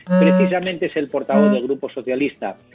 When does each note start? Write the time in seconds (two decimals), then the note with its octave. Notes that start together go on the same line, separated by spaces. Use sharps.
0.09 F#3
1.33 G#3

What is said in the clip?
Precisamente es el portavoz del Grupo Socialista